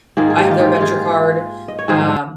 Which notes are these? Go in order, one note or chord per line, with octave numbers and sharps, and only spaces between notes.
G#2 D#3 A#3 F4 G#4
G#4
D#4 G4
F4
D#4 G4
F4 G#4
D#5
C#5
G#2 F3 G#3 G#4 C5